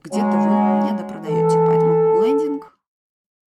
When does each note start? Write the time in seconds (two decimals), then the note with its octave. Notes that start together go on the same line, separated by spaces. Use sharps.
0.13 F#3 G#3 C#4
1.27 E3 A4